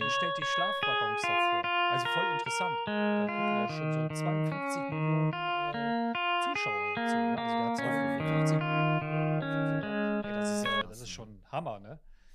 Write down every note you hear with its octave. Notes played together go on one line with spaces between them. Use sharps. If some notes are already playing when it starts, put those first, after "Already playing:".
C#5
C#5
G#4
F4
F4
A#4
A#4
G#3
F4
D#3
D#3
C#4
D#3
F4
A#3
F4
G#4
A#3
A#3
C#4
D#3
F4
D#3
C#4
G#3
G#3
C#5